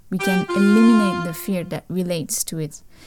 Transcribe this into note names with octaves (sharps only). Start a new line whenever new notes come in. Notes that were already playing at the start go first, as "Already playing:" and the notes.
G4
F4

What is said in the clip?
We can eliminate the fear that relates to it.